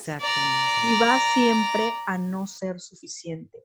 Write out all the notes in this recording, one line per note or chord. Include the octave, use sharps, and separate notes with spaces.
D5 A#5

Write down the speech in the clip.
Exactamente. Y va siempre a no ser suficiente.